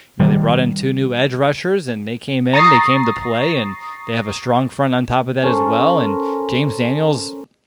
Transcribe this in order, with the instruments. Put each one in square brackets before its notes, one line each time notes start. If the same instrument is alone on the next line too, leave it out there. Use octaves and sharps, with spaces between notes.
[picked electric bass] D#3 G3
[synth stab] A#5 C#6 D#6 A6 A#6 C7
[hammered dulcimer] C#4 A4 A#4 C5